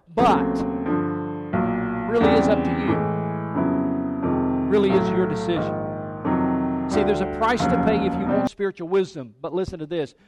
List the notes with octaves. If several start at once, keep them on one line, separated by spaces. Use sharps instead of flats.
D#2 C#3 F#3 A3 C4
G2 D3 F3
B1 A#2 F#3
E2 C#3 E3 G3 C4
A2 E3 G#3
F2 C#3 F#3 B3 E4
F2 C3 D#3 G#3
B1 A2 F#3 A3
A#1 G#2 D#3
F2 C3 D#3 F#3
D2 D3 G3
F1 D#2 C#3 F#3
B2 G3 C4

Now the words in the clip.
But it really is up to you It really is your decision. See, there's a price to pay if you want spiritual wisdom, but listen to this